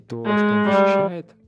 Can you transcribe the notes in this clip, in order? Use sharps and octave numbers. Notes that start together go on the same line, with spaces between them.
G#3
G3